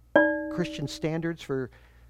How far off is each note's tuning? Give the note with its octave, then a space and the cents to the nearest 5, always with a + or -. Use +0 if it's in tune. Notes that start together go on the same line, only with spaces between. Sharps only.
D#4 +5 D5 +0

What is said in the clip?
Christian standards for